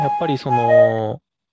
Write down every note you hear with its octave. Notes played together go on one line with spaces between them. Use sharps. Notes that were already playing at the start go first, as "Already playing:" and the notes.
Already playing: G#5
G#5
D#5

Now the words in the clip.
やっぱりその、